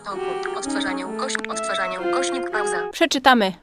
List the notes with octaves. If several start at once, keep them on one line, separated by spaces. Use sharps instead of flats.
F#4 G4
C#4 D#4
A3
E5
F4 C5
F#4 G#4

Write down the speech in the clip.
toku. Odtwarzanie ukośnik. Odtwarzanie ukośnik. Pauza. Przeczytamy